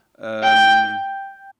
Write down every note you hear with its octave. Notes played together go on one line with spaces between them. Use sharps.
G5